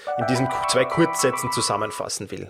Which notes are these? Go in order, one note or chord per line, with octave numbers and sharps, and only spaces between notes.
D5 F#5
E5 G5
G5 B5
B5 D6
C#6 E6
B5 D6
C#6 E6
B5 D6
B5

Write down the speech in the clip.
in diesen zwei Kurzsätzen zusammenfassen will.